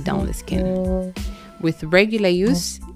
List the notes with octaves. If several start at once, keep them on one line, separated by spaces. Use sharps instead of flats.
F#3
G3
F#3
F3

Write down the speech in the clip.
down the skin. With regular use,